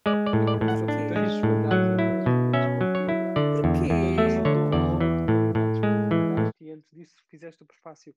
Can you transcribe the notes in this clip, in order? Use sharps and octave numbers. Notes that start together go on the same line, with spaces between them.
G#3 D5
D5
A2
D5
A2
F#5
D4
G#3
A2
F#3 F#5
E4
B2
C#4 E5
F#3
C#5
E4
D3 D5
E2
E2
A3 E5
D3 C#5
E2 D5
E3
A2
A2
G#3
E3
A2